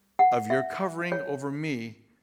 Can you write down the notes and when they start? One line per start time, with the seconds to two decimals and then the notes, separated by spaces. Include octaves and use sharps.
0.19 F#5
0.50 E5
1.12 C#5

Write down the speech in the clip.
of your covering over me